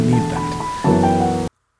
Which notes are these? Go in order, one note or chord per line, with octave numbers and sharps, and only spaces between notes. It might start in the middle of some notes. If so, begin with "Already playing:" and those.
Already playing: E1 E2 D3 A3
A5
B5
B5
F#2 E3 B3 A5
G5
F#5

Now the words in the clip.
need that.